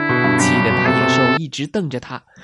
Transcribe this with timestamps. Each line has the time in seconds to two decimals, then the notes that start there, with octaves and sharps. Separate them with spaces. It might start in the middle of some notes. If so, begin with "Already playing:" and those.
Already playing: D3 E4
0.09 B2
0.24 G2
0.39 F#2 G4
0.55 G2
0.70 B2
0.86 C3 A4
0.93 B2
1.01 C3